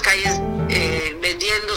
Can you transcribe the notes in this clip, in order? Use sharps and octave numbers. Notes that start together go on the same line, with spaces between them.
E1 G4 G5
A3
E2 A4
B2